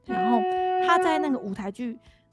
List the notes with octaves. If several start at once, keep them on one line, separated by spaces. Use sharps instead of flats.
F#4